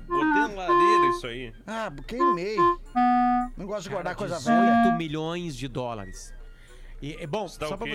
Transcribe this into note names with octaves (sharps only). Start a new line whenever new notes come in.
F4
D#4
D4
F4
F4
F4
B3
A#3